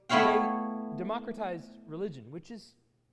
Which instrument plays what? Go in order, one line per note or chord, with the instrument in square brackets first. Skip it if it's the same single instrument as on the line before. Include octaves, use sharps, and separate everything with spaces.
[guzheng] A3 B3 E4 C#5 F5 G5